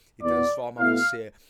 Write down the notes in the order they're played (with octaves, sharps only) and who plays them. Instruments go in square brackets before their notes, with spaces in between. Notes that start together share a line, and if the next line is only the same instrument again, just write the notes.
[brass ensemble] E2 B2 B3 D5
B2 A3 E4 F5